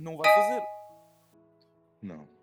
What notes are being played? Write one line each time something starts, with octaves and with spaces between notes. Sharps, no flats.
D#5 G#5 D#6 B6 D7 D#7